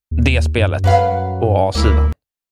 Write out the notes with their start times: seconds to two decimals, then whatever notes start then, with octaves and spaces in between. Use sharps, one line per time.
0.11 D#2
0.57 F#2
0.84 F#2 F#3 B4 F5
1.75 D2 A#3 E4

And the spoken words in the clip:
Det spelet på A-sidan.